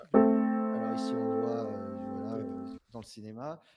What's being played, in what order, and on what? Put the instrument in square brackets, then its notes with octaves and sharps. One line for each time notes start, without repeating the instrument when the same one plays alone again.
[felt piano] A3 C4 A4